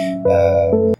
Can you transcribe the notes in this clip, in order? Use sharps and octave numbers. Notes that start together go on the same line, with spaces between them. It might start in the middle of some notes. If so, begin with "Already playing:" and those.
Already playing: F#3 C#4 E5
F#2 B4
A3 A4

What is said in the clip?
uh,